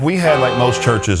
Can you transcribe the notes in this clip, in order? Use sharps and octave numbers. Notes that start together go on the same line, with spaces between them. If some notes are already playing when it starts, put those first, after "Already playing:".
E2 G4 C5 F#5 D#6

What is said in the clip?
we had, like most churches,